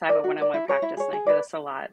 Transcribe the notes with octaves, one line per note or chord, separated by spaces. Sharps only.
A#4 D5
F#4
A#4 D5
E4
G#4 C#5
E4
G#4 C#5
G#4
B4 D5